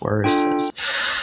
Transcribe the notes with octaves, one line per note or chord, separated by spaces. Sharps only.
D4 F4 A4 G5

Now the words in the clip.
worse, as